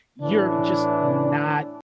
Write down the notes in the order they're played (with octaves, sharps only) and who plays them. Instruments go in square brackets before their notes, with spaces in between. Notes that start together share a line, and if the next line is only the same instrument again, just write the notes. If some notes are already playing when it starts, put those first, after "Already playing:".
[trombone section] A2 E3 D4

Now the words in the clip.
you're just not